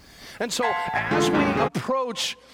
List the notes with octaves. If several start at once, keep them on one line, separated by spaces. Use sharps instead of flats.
F5 F#5 A5 C6 G#6 B6
A1 G#6
D3 E3 G#3 A3 F4
D#2 G#2 F#3 G#3 A#3 C#4
B2 D3 G#4 C5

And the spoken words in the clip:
And so, as we approach